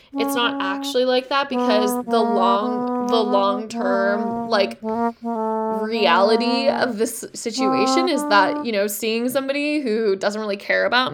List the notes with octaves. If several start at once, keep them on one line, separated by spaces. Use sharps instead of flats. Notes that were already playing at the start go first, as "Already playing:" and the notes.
C#4
C#4
B3
A#3
B3
A#3
B3
A#3
A3
A#3
A#3
A3
A#3
C4
D4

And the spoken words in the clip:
it's not actually like that because the long the long term like reality of this situation is that you know seeing somebody who doesn't really care about